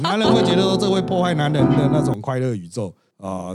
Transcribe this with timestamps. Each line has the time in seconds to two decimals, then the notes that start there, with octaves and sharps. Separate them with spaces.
0.24 C2 B2 F#3 A3 C4
1.59 C2 C3 F#3 B3 E4